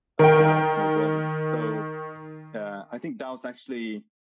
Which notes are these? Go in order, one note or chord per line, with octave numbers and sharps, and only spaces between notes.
D#3 A#4 G5